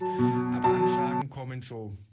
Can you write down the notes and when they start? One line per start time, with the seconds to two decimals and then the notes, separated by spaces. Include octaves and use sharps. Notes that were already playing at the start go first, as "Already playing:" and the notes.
Already playing: F#3 A5
0.19 B2
0.64 F#3 A5